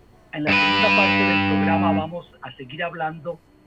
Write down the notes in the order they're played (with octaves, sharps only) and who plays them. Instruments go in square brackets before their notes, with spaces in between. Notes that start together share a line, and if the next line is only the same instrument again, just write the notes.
[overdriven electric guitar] G2 B4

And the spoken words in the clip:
en la segunda parte del programa vamos a seguir hablando